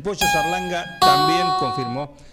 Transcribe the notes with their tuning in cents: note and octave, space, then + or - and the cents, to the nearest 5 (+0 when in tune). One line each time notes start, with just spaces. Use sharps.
G#5 -30
F#4 +10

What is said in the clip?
Pollo Sarlanga también confirmó